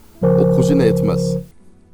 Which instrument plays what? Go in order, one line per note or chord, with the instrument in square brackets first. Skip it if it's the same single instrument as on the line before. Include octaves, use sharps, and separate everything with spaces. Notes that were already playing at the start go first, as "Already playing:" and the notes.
[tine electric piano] G#1 C#3 F3 A#4 C5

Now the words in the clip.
o kuzine etmez.